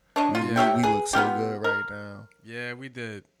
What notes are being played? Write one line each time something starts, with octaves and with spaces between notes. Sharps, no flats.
D4 C#5 D#5
F4
G4 C#5 E5 G5
G#4 B4
B3 E4 F4 G4
A#4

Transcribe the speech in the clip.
We Yeah. we we look so good right now. yeah, we did.